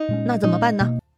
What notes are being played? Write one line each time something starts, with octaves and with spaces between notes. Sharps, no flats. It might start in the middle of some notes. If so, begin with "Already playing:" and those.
Already playing: D#4
A#2 G#3 C#4
A#2 G#3 C#4 D#4
B2 A#3